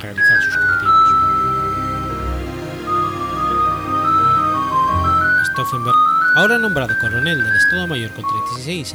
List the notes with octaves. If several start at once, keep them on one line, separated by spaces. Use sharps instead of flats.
G#6
G6
F#6
F6
E6
D#6
D6
D6
D#6
D#6
D6
D#6
E6
E6
D#6
C#6
C6
C#6
E6
F#6
G6
C#6
D6
D#6
E6
F#6
G6
G6
G6
G6
G#6
G6
C#6